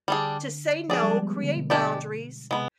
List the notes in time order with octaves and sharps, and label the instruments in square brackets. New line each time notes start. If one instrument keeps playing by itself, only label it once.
[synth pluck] D3 [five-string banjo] G3 D4 G#4
[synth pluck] F3 [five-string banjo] D4 G#4 D5
[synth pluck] G3
G#3
B3
G#3
D3
B2
[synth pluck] B2 [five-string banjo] G#3 D4 G4 D5
[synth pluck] C3 [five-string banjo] G#3 B3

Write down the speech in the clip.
to say no, create boundaries,